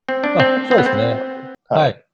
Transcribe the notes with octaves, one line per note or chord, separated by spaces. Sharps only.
C4
D4
C4
C4
B3
C4